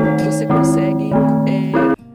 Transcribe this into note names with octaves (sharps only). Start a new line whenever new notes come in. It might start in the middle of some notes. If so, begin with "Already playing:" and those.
Already playing: D#3 A3 D#4 A4 C#5
D#3 G#3 C4 E4
D#3 A3 C4
C4 E4 G#4